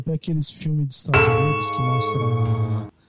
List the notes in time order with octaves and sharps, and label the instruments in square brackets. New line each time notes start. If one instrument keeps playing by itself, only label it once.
[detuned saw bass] G#2 [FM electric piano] G#4 A4 F5 [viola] C#6 [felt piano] E7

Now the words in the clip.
pega aqueles filmes dos Estados Unidos que mostra a